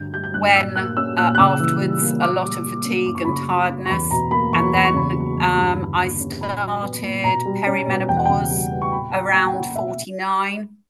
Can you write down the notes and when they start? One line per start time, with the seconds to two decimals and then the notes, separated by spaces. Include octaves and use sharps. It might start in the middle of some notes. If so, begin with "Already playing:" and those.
Already playing: G2 D3 G6
0.13 G3 G6
0.24 G6
0.34 G2 F#6
0.56 A#2 E6
0.76 A#3 F#6
0.97 C#4 E6
1.17 A#2 F#6
1.35 F#6
1.39 C#3 E6
1.60 E3
1.81 G3
2.02 A#3
2.22 A#2 D6
2.43 G3
2.64 A#3
2.85 C#4
3.06 F#2 D6
3.15 C#6
3.25 C#3 B5
3.33 C#6
3.48 F#3
3.69 C#4
3.86 C#6
3.90 E2 B5
4.11 B2 A#5
4.31 A#3 B5
4.52 E2 C#6
4.73 E2 B5
4.85 C#6
4.94 C#3 B5
5.15 F#3
5.36 E2
5.58 G2
5.78 D3
5.99 A#3
6.21 C#4
6.41 A#2 B5
6.61 F#3
6.82 B3
7.03 A#2
7.24 B2 A#5
7.46 G3
7.67 C#4
7.87 B2
8.08 E2 G5
8.17 F#5
8.25 C#3 G5
8.50 G3
8.71 B3
8.82 C#6
8.92 A#2 B5
9.13 F#3 A#5
9.33 A#3 G5
9.47 G5
9.55 C#4 F#5
9.76 B2 E5